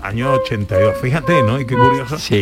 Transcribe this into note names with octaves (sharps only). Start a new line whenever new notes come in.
C5
C#5
C5
B4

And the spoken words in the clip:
Año 82, fíjate, ¿no? Y qué curioso